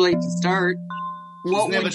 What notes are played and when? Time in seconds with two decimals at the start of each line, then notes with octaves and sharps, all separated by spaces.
0.13 F3
0.90 C6
1.52 D#7